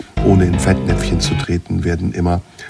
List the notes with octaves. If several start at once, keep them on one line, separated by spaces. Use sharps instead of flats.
G#1
C2
G1
C#3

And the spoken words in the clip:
ohne in Fettnäpfchen zu treten, werden immer